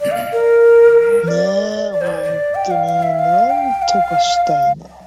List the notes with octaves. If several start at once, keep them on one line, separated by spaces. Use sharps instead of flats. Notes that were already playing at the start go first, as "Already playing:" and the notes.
D5
F5
A#4
D5
D5
C5
D5
D5
G5
F5
F5
E5
F5
G5
F5
F5